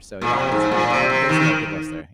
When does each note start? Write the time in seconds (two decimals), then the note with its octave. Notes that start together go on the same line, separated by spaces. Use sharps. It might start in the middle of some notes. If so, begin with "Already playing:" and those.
0.22 A#2
0.33 C3
0.52 G#2
0.71 A#2
0.90 C3
1.10 C3
1.29 D#3
1.40 D#3